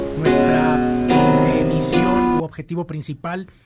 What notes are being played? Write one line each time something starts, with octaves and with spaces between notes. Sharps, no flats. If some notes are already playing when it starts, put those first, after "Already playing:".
Already playing: G#3 C#4 F4
B2 G#3 C#4 F#4
C3 D#3 F#3 B3
B3 D4 F4